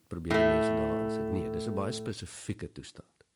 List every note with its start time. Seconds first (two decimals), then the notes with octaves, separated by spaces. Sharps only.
0.31 A2 A3